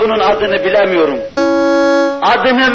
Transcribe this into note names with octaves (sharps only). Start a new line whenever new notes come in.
A4
C#5
C#4 E4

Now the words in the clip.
bunun adını bilemiyorum. Adını